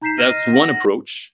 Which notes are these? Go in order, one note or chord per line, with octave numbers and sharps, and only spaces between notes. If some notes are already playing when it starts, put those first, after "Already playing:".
D#4 A#5 G6 B6 C7 E7
D#5 F6 A#6 D#7
F#5 A#6 F#7